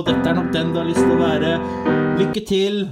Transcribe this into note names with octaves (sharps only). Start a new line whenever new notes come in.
F2 C3 G3 B3
F2 C3 G3 B3
D#3 G3 B3 D#4